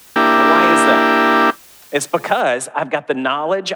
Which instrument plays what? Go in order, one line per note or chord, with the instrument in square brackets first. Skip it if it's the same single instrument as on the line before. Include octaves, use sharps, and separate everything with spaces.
[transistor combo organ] A#3 D4 E4 G4